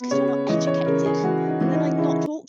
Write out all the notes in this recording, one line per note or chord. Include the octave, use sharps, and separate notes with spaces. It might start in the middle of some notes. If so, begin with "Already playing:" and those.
Already playing: B3 B5
C#3 C#5
E3 D#5
C#5
C#3 A#4
G#4
E3 F#4
D#4
E3
D#4
C#3 E4